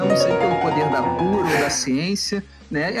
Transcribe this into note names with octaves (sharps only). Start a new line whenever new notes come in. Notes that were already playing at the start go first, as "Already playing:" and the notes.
Already playing: C#3 F#3 B3 F#4 C#5
D#5
C#5
A#4
F5
G#5
F#5
A#5
G#5
A#5
F2 F3 B3 A#5
G#5
A#5
G#5
F5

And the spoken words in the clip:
Não sei pelo poder da cura ou da ciência né?